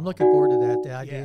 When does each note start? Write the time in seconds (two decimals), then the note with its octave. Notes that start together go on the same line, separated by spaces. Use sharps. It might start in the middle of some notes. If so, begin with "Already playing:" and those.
0.20 D#4 F#4 D5 F#5 G#5